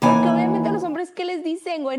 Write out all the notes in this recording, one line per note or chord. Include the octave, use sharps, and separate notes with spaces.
D#2 E3 G#5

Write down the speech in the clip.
Porque obviamente a los hombres, ¿qué les dicen, güey?